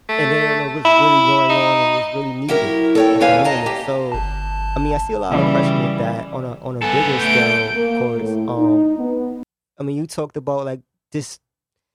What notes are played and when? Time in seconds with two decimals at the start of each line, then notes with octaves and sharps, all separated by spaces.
0.09 A3
0.85 E4
1.50 D#4
2.48 F#3 E4 G4 A#4
2.95 A4 C#5 G5
3.20 E2 D3 B4 C#5 F5 G#5
3.44 D#5 A5 A#5
3.66 G4
4.12 G1 A5
5.30 C#3 E3 G3
6.82 B3 A4 G#5
7.20 A3 G6 D7
7.75 A#3
8.15 A2
8.58 D#4
8.98 B3